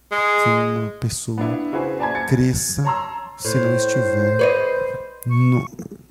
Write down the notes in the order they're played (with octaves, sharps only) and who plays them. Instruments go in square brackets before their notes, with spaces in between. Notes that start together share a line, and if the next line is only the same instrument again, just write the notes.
[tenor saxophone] G#3
[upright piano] B3 D4 E4
C#3 E4 F#4 G#4 B4 C5
C5 D5 G#5 A5 B5 G#6
G#6 A6 C#7
C#5 A5 A#5 C6 E6
[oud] A2 [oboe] C5
[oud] B4 C#5 D#5
[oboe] C#6